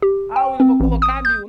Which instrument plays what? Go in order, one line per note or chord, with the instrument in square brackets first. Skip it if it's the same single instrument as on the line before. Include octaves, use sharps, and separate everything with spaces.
[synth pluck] G4
G5
C4
A1
D#6
G6